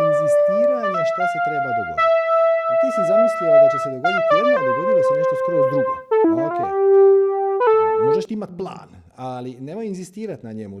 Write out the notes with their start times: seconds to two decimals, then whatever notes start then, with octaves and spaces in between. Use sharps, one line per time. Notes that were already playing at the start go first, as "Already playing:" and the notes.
Already playing: D5
0.83 D5
0.94 E5
1.20 F5
1.97 E5
4.04 F5
4.18 E5
4.30 D5
4.43 D5
4.56 C5
6.11 A4
6.24 E4
6.37 E4
6.51 F4
6.63 G4
7.60 B4
7.67 A4